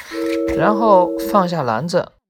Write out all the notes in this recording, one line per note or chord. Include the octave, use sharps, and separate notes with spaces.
E4 A4 A#4 C#5